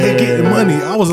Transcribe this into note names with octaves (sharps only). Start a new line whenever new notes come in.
G#4 B4
F#4 A4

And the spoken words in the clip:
here getting money. I was